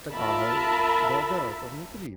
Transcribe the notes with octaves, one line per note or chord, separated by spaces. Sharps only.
F4 A#4 E5 A5 B5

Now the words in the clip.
так? А, да, да, это внутри,